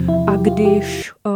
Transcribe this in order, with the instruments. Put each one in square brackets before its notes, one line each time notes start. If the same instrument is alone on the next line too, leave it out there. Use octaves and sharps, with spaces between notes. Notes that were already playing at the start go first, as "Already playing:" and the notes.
Already playing: [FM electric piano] E2 C3 F3
E4
G4
F4
G4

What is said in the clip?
a když